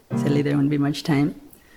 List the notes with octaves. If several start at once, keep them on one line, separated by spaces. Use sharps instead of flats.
C3 D#3 G3 A#3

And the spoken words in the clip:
sadly there won't be much time.